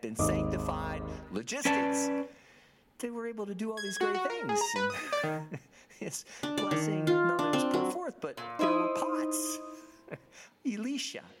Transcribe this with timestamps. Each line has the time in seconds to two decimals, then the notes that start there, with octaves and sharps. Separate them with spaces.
0.19 G#1 D#2 D#5 D6 D#6
1.65 C#4 B4 D5 A5
3.77 G#6
4.01 F#4
4.14 F#4
4.30 A#4
4.49 G#4
4.61 A#5
4.76 B4
4.90 D#6
5.13 D5
5.24 D#3
6.43 D4
6.58 D5
6.71 D#3
7.07 F4
7.39 D4
7.53 C4
7.74 F#3
8.37 A#2
8.59 D#4 E4 C5 D#6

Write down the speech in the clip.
been sanctified. Logistics. They were able to do all these great things. And his blessing not only was poured forth, but there were pots. Elisha,